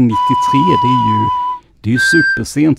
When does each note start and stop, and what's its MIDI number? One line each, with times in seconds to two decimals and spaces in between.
0.13 1.52 83
1.97 2.33 91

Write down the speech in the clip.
93, det är ju, det är ju supersent,